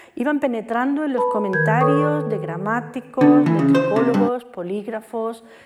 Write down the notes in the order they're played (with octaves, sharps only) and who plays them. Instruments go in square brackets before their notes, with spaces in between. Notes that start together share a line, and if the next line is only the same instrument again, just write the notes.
[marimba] B4 A5 B5
D#3 A#4 G6 G#6
A4 B4 C#5 G5 C#6 D#6
[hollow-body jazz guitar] D3
E3
C#3
C5
C3
G2